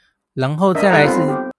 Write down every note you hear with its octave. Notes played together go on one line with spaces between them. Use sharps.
D4 A#4 D#5 E5
G3 D#4 A4 F#5 A#5
B3 C4 F4 B4
C4
G4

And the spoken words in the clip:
然后再来是